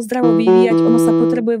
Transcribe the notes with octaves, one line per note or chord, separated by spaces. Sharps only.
E3
F#3
E3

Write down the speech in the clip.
zdravo vyvíjať, ono sa potrebuje